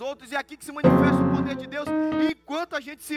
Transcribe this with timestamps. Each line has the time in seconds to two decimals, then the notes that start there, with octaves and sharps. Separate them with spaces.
0.84 F#1 F2 C#3 F#3 C4
1.87 D#4
2.12 D#4